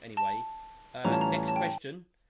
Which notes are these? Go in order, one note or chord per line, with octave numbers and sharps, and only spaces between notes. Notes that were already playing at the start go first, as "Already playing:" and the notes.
A5
A2 E3 G3 C#4 F4 A#5
A5
A#5
A5
G5